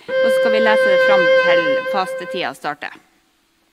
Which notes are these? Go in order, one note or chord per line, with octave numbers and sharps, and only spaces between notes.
C5